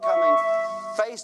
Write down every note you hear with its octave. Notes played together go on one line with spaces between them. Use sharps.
E5 C#6